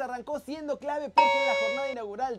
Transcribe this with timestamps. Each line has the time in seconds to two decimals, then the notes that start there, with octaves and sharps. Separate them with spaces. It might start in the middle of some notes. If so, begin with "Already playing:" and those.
1.18 C#5 A#5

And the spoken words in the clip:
arrancó siendo clave porque en la jornada inaugural